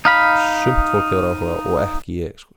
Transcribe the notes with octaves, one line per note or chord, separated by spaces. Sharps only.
D#4 F5 B5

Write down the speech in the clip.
sumt fólk hefur áhuga og ekki ég sko.